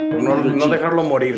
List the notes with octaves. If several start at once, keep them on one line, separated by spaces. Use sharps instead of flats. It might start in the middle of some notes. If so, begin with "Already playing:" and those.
Already playing: D#4
D3
D3
D3